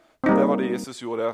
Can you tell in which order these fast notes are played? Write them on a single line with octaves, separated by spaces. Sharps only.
C4 D#4 G3 A#3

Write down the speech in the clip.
Det var det Jesus gjorde der.